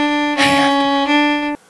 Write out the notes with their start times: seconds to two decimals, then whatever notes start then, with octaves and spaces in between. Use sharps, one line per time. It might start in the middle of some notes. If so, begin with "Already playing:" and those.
Already playing: D4
0.37 C#4
1.07 D4